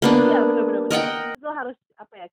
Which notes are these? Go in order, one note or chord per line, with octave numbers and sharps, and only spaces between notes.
A#3 B3 D4
A#4 D#5 F#5 G5